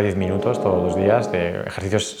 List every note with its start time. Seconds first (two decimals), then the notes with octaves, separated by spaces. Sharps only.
0.18 D#2 D3 F3 G#3
0.51 G#3
0.83 G3
1.15 G#3